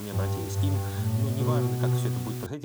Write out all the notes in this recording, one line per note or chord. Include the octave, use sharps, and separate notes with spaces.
G2
G2
A2
B2
B2